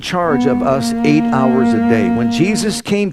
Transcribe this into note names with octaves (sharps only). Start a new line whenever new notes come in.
B3
A#3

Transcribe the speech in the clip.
charge of us eight hours a day. When Jesus came